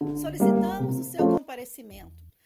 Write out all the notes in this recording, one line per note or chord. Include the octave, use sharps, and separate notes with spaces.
D3
G3 A#3
C3
F3 A3 C#4 F4